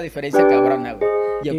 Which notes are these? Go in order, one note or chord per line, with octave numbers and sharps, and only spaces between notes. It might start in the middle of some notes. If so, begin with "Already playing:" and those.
D4 G4 B4 D5 G5
G#4 C5 D#5